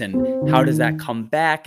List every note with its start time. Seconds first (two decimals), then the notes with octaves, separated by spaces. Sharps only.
0.13 C4
0.41 D#3